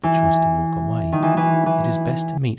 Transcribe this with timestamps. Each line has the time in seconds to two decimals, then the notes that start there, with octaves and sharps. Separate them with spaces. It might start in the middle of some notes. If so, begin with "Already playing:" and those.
0.03 E3
1.12 D#3
1.23 E3
1.37 E3
1.66 E3